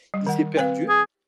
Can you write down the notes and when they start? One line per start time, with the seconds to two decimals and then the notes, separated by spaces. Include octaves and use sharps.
0.14 G3
0.27 D#3 F#5
0.57 C4 B4 F5
0.89 G#4